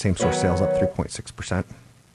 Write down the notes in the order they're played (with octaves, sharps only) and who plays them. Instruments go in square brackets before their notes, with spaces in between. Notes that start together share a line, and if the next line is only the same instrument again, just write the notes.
[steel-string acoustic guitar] D#3 F#3 B3 B4 C#5